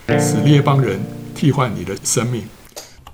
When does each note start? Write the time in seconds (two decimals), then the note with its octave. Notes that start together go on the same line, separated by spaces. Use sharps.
0.09 A#2 D3 F3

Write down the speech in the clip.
使列邦人替换你的生命。